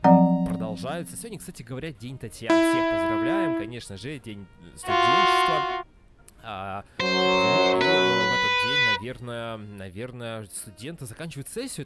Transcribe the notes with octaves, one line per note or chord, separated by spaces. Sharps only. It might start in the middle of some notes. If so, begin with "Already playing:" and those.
F3 F#3 C4 D5 F#5 A#5
E4
F4 F#4
F#2 F#3 C5
B4